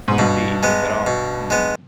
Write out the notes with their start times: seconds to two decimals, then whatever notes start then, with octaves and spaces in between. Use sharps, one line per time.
0.08 G#2
0.18 G2 B2
0.63 G#3 B3
1.07 B2
1.50 G#3 B3